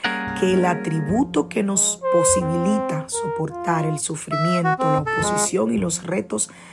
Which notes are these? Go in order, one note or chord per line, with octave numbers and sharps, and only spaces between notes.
G3 A#3 C#4 G#4 A#4 F#5
G#3
C5
C4
A#4
F4
E5
F#4
C4
A4
G#3